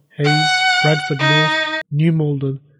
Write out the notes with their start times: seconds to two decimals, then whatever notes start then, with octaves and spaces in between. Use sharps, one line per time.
0.24 F#5
1.19 D#4